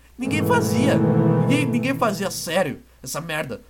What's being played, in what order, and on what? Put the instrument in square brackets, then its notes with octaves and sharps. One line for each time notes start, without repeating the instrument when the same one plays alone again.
[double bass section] G#2 B2 D#3 E3 A3